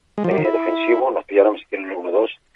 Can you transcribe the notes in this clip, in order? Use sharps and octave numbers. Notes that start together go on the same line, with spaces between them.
G#3
F3
G3
D#3
E4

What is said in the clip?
eh, defensivo, nos pillaron, se hicieron el 1-2